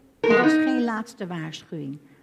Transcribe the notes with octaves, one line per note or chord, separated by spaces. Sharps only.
A#4
G#3
B3
D#4